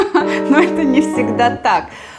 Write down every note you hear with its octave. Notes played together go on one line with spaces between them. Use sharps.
G3 D#4 A4
G#2 C#4 F#4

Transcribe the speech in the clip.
но это не всегда так.